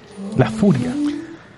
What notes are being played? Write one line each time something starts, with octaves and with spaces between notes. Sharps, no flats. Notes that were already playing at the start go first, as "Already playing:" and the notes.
G3
A3
B3
D4
E4